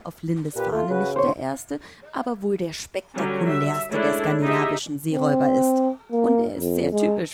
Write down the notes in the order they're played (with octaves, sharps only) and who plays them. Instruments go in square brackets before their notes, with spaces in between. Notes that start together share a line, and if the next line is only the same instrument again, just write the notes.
[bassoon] A#2 [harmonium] G4 B4
[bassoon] A3 [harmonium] F4
[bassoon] C#3 [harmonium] F#4 B4
[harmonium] A2 D3 [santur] C5 C#5
[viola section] D3 F#3 G3 C#4
E5
G#3 A3 C#4 D4 E4 A4
D#4 E4 G4 G#4 D#5 E5
[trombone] C4
A#3
F2
G#3